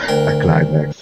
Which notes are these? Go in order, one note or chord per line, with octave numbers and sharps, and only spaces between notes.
D2 A#4 G5